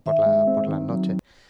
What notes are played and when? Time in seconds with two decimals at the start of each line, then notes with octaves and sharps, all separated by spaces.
0.06 D#3 E5
0.26 G#3
0.47 C4
0.68 D#3
0.89 F#3